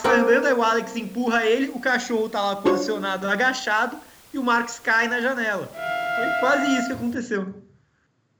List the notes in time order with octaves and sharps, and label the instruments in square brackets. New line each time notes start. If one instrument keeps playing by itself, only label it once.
[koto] A#3 C4 D4 F#5 G5
[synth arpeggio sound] D4 D#4 F4 F#4 C5 C#5
[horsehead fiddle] E5 F5